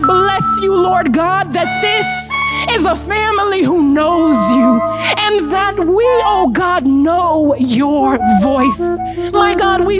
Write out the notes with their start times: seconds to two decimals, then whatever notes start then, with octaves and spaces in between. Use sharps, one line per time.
0.04 E6
1.63 F#5
2.31 C#6
4.07 D#4 E5 C6 D#6
5.26 G#4
6.04 F5 A5 C6
8.00 G4
8.18 F#5
8.40 D5
8.58 C#6
8.78 F4
8.98 F#5
9.15 F4
9.32 F4
9.62 F4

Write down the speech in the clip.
bless you, Lord God, that this is a family who knows you and that we, oh God, know your voice. My God, we